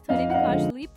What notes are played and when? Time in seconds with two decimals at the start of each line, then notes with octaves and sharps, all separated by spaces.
0.09 F2 D#5 F5
0.30 F#5
0.34 D#5 F5
0.47 D3 F3 G#3